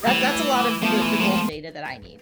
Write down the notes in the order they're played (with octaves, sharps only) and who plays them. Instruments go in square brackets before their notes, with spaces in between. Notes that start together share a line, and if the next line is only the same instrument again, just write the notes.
[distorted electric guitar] E3 [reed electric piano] G3 A3
[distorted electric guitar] F3 [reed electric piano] A3 B3
[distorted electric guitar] E3
[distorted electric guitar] F3 [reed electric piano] G#3 A#3